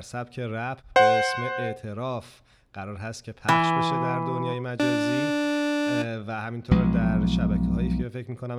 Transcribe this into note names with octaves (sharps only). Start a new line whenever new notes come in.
C5 F#5
E3
D4
B1 F3 G#3